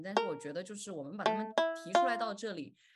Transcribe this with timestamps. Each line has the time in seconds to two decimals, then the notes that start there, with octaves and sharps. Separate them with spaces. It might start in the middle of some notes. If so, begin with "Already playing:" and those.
0.17 A#4
1.26 A3
1.58 E4
1.95 F4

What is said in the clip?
但是我觉得，就是我们把他们提出来到这里，